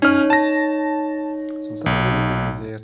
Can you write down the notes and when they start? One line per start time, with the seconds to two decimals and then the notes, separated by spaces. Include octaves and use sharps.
0.02 C#4 D#4 C#5 F6
0.30 A5 A#6
1.86 B1